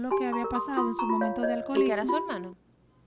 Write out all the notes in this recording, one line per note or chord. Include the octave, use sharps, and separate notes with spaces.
G4 G#5 C6
A#5 C#6
A#4
C6 D#6
F4 C6 D#6
A#5 C#6
F4
C#5 F5
C#5 D#5
G4
F4